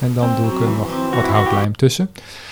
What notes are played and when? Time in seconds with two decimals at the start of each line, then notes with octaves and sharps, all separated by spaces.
0.23 C4
0.44 F#3
0.67 E3
0.89 C4
1.13 E3 F#4
1.24 E4
1.34 E3 F#4
1.46 G4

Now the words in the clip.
En dan doe ik er nog wat houtlijm tussen.